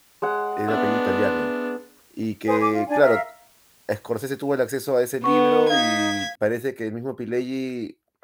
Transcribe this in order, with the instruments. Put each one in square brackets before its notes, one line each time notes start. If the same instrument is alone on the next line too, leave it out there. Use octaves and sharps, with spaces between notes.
[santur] G#3 F#5
[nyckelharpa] B3 D4 [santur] E5
[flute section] B4 C5 G#5 D#6
G#5 D6
F4
D4 D5 G#5
A#4 E5 F5
[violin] B3 [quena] F#5 [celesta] C#6
[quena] D#4 [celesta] F5 [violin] G#6 B6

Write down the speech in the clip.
es un apellido italiano y que, claro, Scorsese tuvo el acceso a ese libro y parece que el mismo Pileggi